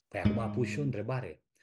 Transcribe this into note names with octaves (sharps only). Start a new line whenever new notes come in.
G#2 G#3